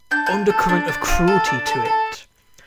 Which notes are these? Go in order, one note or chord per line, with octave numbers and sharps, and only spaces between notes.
D4 G6
F4 G6
A4
D4
D4
F4
A4
D4
A4
A4